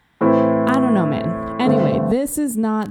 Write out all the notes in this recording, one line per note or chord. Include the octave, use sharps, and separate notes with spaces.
A2 E3 C4 E4
G2 D3 A3 C4